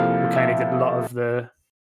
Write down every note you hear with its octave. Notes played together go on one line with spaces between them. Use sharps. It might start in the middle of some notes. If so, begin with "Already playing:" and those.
Already playing: C3 F3 A#3 E4 A4 F5
E5